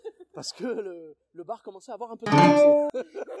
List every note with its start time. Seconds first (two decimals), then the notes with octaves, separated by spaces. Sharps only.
2.26 G#3
2.32 D3
2.38 F3
2.43 D4